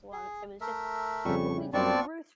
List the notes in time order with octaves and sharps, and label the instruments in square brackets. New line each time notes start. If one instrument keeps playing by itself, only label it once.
[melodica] G#4
A3 A#4 E5
[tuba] F2 [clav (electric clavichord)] C#3 G3 [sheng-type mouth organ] C#6
[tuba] F#2 [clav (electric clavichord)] G3 [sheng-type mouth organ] C4 D5 A5 [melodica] D4 F4 C#6